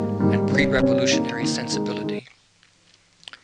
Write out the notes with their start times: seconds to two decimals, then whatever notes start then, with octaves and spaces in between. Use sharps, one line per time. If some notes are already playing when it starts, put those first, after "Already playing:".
Already playing: G#2 D#3 G3 A#3
0.18 G#2 D#3 G3 A#3
0.49 C3 G3 C#4
0.80 C3 G3 C#4
1.11 D#3 A#3 D#4
1.41 D#3 A#3 D#4
1.72 D#3 G#3 D#4
2.03 D#3 G#3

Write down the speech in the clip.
and pre revolutionary sensibility.